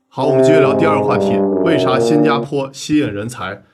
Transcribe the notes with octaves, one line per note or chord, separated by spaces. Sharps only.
C3
G#2
G2
F#2
A#2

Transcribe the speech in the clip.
好，我们继续聊第二个话题，为啥新加坡吸引人才？